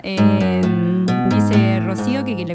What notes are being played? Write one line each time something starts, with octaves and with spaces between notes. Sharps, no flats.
G#2
F#2
A2
B2
G#2
A2
G#2